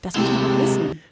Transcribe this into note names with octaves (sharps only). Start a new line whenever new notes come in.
C3 G#3 E4 G4